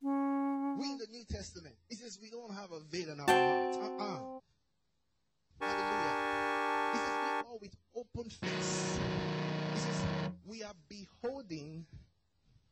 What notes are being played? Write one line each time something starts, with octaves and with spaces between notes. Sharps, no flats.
C#4
C4 F#4 G5 A5
D4 G4 A#4 G#5 A5 C#6
D#3 F#3